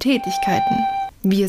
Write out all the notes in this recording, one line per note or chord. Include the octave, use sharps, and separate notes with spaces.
G5